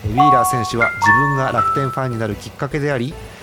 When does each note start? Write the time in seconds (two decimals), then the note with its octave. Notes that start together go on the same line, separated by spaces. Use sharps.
0.18 F#5 C#6
0.81 F6 C7
1.02 A#5 C#6 A6
1.58 E6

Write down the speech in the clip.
ウィーラー選手は自分が楽天ファンになるきっかけであり